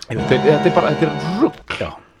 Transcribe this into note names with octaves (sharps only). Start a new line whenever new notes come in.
D#2 A#2 C#3 G#3 A3 E4 A#4 F#5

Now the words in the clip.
Þetta er bara, þetta er rugg